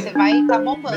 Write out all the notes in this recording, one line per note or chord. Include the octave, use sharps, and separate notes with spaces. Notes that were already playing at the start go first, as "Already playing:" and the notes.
D4
D4
C5